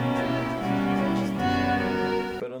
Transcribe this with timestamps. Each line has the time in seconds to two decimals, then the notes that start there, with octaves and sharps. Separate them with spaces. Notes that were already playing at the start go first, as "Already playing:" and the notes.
Already playing: B2 A#3 C#4
0.17 E4 G4
0.56 B2 G3 A#3 C#4 F#4
0.96 E4
1.35 F#2 D3 G3 B3 F#4
1.76 F#4 A#4